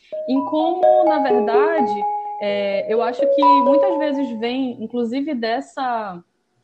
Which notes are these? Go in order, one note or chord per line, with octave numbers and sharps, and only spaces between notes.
D#5
B5
F#5
D#5
G#5
G#4
G#4
G#5
G#5
G#5
B4
D#5
B4
C#5
B5
C#5
A5
A5